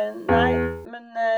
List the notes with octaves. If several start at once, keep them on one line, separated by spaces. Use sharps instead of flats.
E2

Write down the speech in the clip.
nei, men